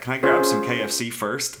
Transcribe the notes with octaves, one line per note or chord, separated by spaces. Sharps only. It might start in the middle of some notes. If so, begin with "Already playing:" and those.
C#4 F4 G#4 C5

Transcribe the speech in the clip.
Can I grab some KFC first?